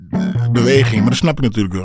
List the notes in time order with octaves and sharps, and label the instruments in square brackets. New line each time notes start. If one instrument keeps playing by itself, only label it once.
[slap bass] F#3 A3 C4
A#2
F#3 C4
A#2
F#3 C4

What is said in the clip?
beweging. Maar dat snap ik natuurlijk wel.